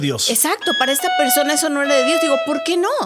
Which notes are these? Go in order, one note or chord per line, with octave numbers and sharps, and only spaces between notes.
G#6
F#5
E5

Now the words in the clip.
Dios. exacto, para esta persona eso no era de Dios. Digo, ¿por qué no?